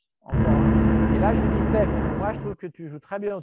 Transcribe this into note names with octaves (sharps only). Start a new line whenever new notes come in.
G1 C#2 A2